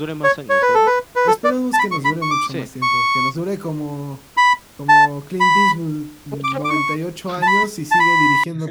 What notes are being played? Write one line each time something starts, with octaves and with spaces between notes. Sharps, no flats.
C#5
C#5
B4
A4
B4
B4
A4
D5
A5
B5
C#6
B5
C#6
D6
C#6
B5
A5
B5
D6
D6
C#6
A5
B5
A5
B5